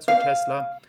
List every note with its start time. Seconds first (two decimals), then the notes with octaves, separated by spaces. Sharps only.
0.08 F5